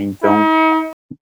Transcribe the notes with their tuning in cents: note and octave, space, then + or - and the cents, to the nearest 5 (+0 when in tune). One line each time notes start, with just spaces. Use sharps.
D#4 +40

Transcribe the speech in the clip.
Então,